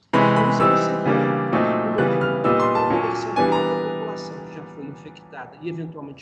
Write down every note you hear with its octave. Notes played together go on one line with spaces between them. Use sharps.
C3 E3 G#3 C#4 B5
B5
E3 G3 C4 D#4 E6
C#3 E3 G3 A#3 D4
A#2 F#3 A3 C4 D#4
C#3 E3 G3 B3 F#6
F6
A#2 G3 B3 D#4 E6
C6
A5
A#2 F#3 A#3 C#4
E3 G3 B3 D4 G#5
A#5